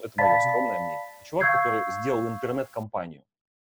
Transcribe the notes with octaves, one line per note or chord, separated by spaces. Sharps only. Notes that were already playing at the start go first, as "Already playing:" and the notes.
D5 F5 A5 B5 A6 B6
F5 C#6 E6 G6 G#6 C7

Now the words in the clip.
это мое mm-hmm. скромное мнение. Это чувак, который сделал интернет-компанию